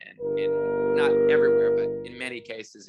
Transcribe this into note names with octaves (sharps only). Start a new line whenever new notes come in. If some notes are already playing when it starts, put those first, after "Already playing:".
G1 A#4